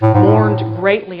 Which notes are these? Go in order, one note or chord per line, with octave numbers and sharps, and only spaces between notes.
A2
G#2
A2